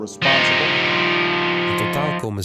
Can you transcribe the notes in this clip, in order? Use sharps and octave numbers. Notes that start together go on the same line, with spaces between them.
F3 D#4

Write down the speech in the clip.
responsible. In totaal komen